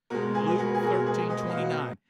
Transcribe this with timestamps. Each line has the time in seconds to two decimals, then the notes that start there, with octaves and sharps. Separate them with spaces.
0.10 B2 G#3 F#4 A#4
0.34 G#4 B4
0.50 B4
0.58 F#4 A#4
0.75 G#4
0.82 B2 G#3 F#4 A#4
1.06 G#4 B4
1.30 B4 D#5
1.50 F5
1.54 B2 F#3 D#5 F#5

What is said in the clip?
Luke 13 29.